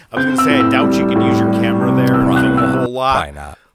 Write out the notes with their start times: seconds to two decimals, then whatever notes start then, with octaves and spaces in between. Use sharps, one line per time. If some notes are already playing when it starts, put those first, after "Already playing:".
0.16 C4 G6
0.38 E6
0.50 A2
0.60 E6
0.82 G3
1.15 A2
1.48 G3
1.81 C3
2.14 E3 E6
2.36 F#6
2.47 B3
2.57 E6